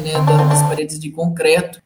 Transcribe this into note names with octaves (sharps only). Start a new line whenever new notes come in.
D3 C4
A3 D4
C4 F4
A3 D4